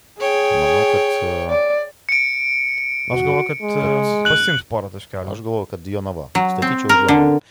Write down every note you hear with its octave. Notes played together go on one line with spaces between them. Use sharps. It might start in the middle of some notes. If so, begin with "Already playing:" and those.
G#4 C#5 G5
D5
C#7 D7
F#4
G#3
F#6 F#7
F#3
C4
A#4
D3